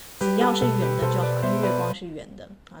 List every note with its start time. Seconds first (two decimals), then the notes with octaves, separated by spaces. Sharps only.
0.21 G3 G4 B4
0.41 A4
0.62 B2 A4
0.82 G4 B4
1.02 B2 A4 C5
1.22 B4 D5
1.42 B3 C5 E5
1.63 B4 D5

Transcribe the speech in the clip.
只要是圆的就好，因为月光是圆的啊。